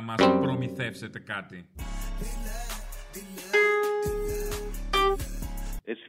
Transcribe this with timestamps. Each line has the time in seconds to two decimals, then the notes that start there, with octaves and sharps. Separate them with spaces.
0.19 F#2 G3 C4
3.53 G#4
4.93 G4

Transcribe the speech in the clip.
μας προμηθεύσετε κάτι. Εσύ